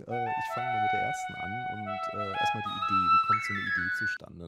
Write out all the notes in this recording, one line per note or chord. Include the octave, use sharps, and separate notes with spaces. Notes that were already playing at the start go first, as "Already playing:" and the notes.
F#5
A5
E5
F#5
F#5
E5
E5
G#5
D#6
E6
C#7
B6
A6
G#6
F#6